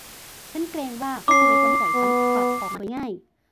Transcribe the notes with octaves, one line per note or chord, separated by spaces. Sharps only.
C#4 D6 C7
B3